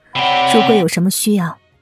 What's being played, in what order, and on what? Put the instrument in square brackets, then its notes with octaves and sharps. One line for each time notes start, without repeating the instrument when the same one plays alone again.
[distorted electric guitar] C3 G4 [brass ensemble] C#5 D5 F#5 [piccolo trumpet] B5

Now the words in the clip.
如果有什么需要，